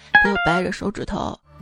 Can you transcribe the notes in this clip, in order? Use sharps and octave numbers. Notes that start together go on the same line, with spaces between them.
G#5
A#4
F5